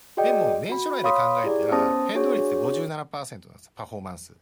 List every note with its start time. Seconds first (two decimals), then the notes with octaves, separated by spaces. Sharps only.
0.17 F#4 G#4 D5 D#5 G5
0.69 F#4 B5
1.04 C#5 F5 B5 C6 D#6
1.44 E4 G4 G#4 D5
1.71 B3 C#4 C5 A5 D#6 A#6
2.15 D4 F#4 G#4 C#5